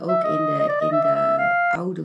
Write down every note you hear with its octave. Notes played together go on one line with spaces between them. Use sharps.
E5
D#5
D#5
D5
D#5
E5
E5
E5
F5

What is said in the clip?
ook in de, in de oude